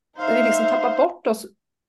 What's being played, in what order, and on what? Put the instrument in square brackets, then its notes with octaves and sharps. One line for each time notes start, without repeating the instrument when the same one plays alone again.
[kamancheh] D#4 E5 [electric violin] C5 [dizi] F5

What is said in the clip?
Där vi liksom tappar bort oss.